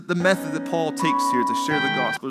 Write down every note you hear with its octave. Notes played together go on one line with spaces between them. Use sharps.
B3 C#4 D#4
B5 C#6
D#3 G#3 G5 B6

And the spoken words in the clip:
the, method that Paul takes here to share the gospel.